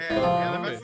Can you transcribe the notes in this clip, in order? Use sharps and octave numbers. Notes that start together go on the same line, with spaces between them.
E3
C3
F3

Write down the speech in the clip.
É, ela vamos vai ver.